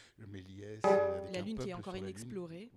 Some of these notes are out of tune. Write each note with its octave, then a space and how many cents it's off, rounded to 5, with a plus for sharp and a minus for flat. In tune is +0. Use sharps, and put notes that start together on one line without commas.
G3 +0 G#4 +25